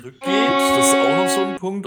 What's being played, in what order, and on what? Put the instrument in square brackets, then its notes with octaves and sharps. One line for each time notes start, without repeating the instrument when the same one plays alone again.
[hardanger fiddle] C#4 F#4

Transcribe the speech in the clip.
Zurückgeht, das ist auch noch so ein Punkt.